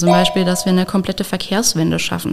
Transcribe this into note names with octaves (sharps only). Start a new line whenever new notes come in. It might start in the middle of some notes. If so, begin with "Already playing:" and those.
D#5 F5 F#5 B5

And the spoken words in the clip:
Zum Beispiel, dass wir eine komplette Verkehrswende schaffen.